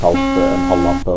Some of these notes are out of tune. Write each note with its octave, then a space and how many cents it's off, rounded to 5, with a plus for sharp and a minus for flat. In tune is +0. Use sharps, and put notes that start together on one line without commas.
C#4 -40